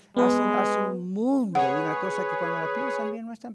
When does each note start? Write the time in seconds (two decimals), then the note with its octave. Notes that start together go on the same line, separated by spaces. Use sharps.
0.17 G#3 B3 B4
1.55 G#4 B4 C#5 F#5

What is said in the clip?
hacen, hacen un mundo de una cosa que cuando la piensan bien no es tan